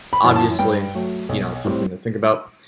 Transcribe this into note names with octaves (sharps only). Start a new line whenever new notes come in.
B5
F#2 E3
A5
G2 G5
F#3 A3
B1
A2 G3 C4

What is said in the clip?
obviously, you know, it's something to think about.